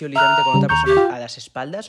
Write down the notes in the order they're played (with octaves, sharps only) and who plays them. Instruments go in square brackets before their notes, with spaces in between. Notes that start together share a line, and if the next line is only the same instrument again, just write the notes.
[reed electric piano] E5 F6 F#6 [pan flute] A#5
[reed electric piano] C#3 G3
[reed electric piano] D#2 C#6 G6 [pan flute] A#5
[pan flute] G4
[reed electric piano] F4 G5